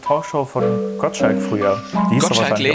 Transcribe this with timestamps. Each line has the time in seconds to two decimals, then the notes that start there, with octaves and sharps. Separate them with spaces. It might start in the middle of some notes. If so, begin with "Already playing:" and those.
0.06 B5
0.59 G3 A4 B4 D5 D6
1.20 G3 C4 D4 A#4 C#5
1.61 D5 D6
1.93 F#3 G#3 D#5 G#5 B5 C6